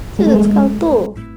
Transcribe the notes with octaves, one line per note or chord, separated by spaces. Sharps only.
G#3
A3
G#3